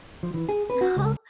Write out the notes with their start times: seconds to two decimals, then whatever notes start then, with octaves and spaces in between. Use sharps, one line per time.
0.23 F3
0.34 E3
0.49 G#4
0.70 B4
0.81 F#4
0.97 C#2